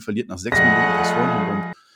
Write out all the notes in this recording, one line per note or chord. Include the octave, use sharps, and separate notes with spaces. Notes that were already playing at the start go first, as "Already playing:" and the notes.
F3 G3 A3 F4 G#4 D#5 F#5 A#6